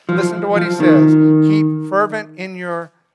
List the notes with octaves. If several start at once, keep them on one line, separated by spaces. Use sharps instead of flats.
F3
F3
D#3